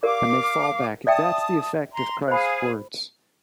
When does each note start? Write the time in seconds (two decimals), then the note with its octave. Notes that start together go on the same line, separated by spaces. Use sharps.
0.03 G4 A#4 D5 F5 D6
1.07 D5 E5 G5 A5 D#6
1.92 A#5 C6
2.28 G#4 C5 F5 B5